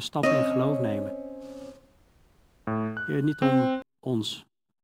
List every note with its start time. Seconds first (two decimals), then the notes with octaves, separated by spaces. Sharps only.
0.23 C4 C#4 C#5 D#5
2.67 A2
2.97 F#6
3.42 C4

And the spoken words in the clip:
stappen in geloof nemen. Heer, niet om ons,